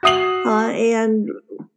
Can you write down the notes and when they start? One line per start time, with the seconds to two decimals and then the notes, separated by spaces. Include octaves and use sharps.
0.03 F#4 E5 D#6 C7 F#7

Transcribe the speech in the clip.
uh, and